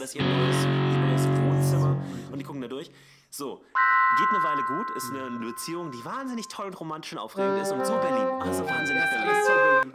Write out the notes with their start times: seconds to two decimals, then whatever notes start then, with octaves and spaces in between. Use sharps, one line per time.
0.20 C#3 F#3
3.75 C6 E6 F#6 G6 A#6 B6
7.37 G3
7.78 C4
8.09 C4
8.39 F#2
8.67 G5
9.26 G#4
9.45 C5